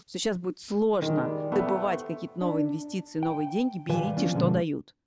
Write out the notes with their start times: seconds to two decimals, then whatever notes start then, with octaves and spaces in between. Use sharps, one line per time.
1.02 D#3 G#3
1.25 G3
1.52 A3 B3
1.69 C5
2.41 D4
3.23 G5
3.89 D#3 G3 B4 F5 G#5
4.17 F3 B3 C#4 D4 F4
4.35 B2 D3 F3 G#3 A#3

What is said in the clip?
что сейчас будет сложно добывать какие-то новые инвестиции, новые деньги, берите, что дают.